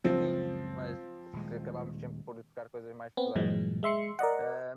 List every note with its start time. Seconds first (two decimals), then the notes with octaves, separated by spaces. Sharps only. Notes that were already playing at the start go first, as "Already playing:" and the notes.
0.04 F#1 C#2 C#3 F3 C4
1.33 D#1 G#3
3.17 B3 C4
3.35 G2 A#2 E3 F#3 G#3
3.83 G#3 E5 C6 C#7
4.19 A#4 D5 D#5 F#5